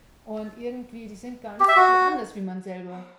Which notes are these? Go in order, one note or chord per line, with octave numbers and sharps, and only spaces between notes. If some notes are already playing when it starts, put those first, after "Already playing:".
G4
E5
F#4